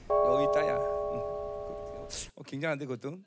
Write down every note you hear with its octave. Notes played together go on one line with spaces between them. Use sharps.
G#4 D5 E5 G5 C#6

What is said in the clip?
여유 있다, 야. 음. 그, 어, 굉장한데 그것도.